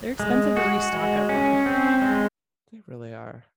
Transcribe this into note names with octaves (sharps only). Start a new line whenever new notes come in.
G#3
F#4
G#3
C#4
C4
G#3